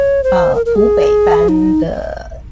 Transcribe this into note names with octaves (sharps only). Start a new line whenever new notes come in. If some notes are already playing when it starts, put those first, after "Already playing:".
Already playing: C#5
C5
A#4
A#4
G#4
D#4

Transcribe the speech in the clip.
呃普北班的，